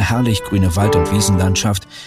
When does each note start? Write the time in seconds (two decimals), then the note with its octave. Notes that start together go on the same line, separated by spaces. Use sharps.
0.12 B4
0.81 D3 G3 A4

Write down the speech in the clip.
herrlich grüne Wald- und Wiesenlandschaft